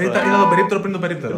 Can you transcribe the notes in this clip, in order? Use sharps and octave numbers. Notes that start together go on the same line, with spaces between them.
B3 C4 D4 B4